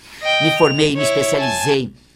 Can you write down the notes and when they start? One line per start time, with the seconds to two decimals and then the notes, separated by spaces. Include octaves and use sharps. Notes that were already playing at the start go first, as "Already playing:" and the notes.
0.22 D#5 G5
0.58 F7
0.96 E4 C#5
1.38 G#5 A5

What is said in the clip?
Me formei, me especializei,